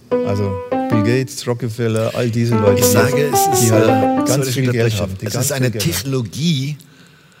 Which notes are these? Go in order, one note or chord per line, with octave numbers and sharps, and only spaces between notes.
B3
C4
D4
A3
B3
B3
B3
B3
G4
F#4
E4
C4
C4
D4